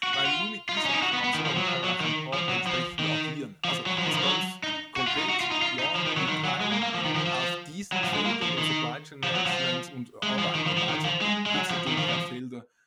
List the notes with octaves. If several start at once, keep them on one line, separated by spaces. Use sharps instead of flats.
F#4
F#4
F4
F4
D#4
C#4
D#4
F#4
B3
B3
D#3
F3
F#3
F3
F#3
D#3
F3
F#3
F3
D#3
F3
F#3
F3
D#3
F3
F#3
D#4
F#4
F4
D#4
F#4
F4
D#4
F4
D#4
F3
D#3
F#3
D#3
F#3
G#3
A#3
A#3
F3
D#3
F3
F3
F#3
F3
G#3
A#3
F3
D#3
F3
F#3
F3
G#3
F3
D#3
F3
F3
D#3
F3
G#3
G#3
F#3
F3
D#3
F3
F3